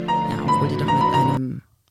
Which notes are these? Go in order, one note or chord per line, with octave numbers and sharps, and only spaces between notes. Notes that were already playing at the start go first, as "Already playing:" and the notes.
Already playing: D3 F3 A3 D4 F4
A#5
G#2 E3 A3 D4 F#4 B5
A#5
B5
A#5